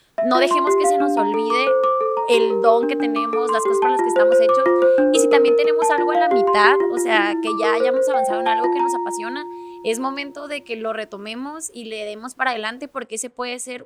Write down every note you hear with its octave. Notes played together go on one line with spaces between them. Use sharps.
E5
F4
C6
G4
F5
D4
A#5
A4
D6
C5
D6
A4
A#5
G4
A#4
A#4
D4
D4
D6
A4
C6
G4
A5
F4
C5
C5
D6
F4
C5
D4
A#4
A#4
A#4
A#4
A5
F4
F5
G4
C6
G4
F4
F4
E4
E4
D6
A#4
C5
C5
G5
F4
A5
F4
A#5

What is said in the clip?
no dejemos que se nos olvide el don que tenemos, las cosas para las que estamos hechos. Y si también tenemos algo a la mitad, o sea, que ya hayamos avanzado en algo que nos apasiona, es momento de que lo retomemos y le demos para adelante porque ese puede ser